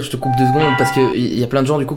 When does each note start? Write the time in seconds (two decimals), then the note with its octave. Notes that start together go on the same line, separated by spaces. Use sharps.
0.22 G5
0.60 C#3 F5 B5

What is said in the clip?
Je te coupe deux secondes parce que il y a plein de gens du coup